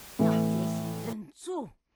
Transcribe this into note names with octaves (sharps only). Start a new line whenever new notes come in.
A2 E3